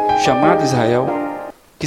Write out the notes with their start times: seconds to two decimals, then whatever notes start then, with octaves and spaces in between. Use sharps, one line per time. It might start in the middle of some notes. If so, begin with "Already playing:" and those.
Already playing: D#4 G#4 C5 D#5 G#5
0.09 G5
0.25 D5
0.42 G#3 D#4 G4 D#5
1.07 D4 F4 A#4 F5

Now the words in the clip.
chamada Israel, que